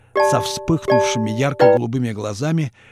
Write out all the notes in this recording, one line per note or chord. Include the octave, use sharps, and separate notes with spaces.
G4 D5 A5
G4 D5 A5
E4 B4 D5 G5 B5